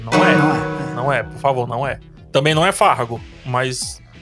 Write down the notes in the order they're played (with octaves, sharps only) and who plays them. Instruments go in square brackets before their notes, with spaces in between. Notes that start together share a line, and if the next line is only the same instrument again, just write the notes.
[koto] D#3 F#3 B4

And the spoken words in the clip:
Não é. Não é, é. Não é, por favor, não é. Também não é Fargo, mas